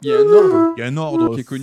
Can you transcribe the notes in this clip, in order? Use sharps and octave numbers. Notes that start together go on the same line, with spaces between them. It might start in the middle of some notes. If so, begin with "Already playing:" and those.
A4
G#4
G#4
F#4
E4
E4